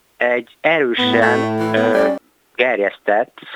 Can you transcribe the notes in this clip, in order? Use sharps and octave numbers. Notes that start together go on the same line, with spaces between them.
A2 B3
A3
E3 E4
B3
G3 C#4 D5